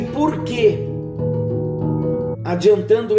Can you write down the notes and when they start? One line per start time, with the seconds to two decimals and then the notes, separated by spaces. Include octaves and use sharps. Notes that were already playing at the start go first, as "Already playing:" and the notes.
Already playing: D#2 B4
0.09 A#4
0.24 D#3 D#4
0.40 B4
0.55 D#2 G#4
0.87 D#3
1.19 D#2 B4
1.34 A#4
1.50 D#3 F#4
1.81 D#2 D#4
2.02 B4
2.13 D#3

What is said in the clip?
por quê? Adiantando